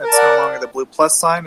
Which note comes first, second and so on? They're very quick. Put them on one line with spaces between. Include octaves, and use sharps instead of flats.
A#4 A5 D5 F#5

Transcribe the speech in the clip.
It's no longer the blue plus sign.